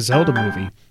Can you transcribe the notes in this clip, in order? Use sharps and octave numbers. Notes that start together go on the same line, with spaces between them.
G3 G5 G6
D2 G5 G6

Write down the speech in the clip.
Zelda movie,